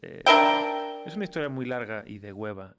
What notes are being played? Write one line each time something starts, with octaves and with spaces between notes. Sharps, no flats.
D4 A#4 E5 G5